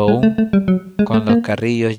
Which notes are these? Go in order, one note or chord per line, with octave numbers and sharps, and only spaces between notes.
G#3
A3
A3
G3
F#3
G#3
A3
A#3